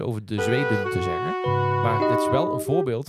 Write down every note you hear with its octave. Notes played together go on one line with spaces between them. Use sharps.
G3 B3 A4 B4
F#4
G#2 C#3 B4 B5
D#4 G4 D#5
G4